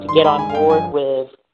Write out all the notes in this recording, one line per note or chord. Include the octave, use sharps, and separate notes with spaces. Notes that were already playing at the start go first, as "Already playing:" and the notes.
Already playing: G2
D#3 C6
G#3 B5
G2 G#5
F5
G2 G5
F3 G#5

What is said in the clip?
to get on board with